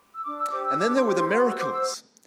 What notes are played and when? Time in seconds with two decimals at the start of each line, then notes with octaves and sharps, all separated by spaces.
0.14 E6
0.24 D4 D6
0.38 E6
0.51 G4 C5 D6
0.64 E6
0.78 D4 D6
0.96 C6
1.05 G4 C5
1.14 C6
1.28 B5
1.31 F#4 C6
1.45 E6
1.59 C5 D6
1.72 E6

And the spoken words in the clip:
And then there were the miracles.